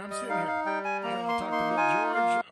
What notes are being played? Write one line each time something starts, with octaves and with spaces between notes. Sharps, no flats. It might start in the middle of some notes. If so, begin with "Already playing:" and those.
Already playing: G3
D#5
D#4 F5
F5
G3 G5
G#5
A#3 A#5
C6
D#4
C6
F4 G#5
A#3 F5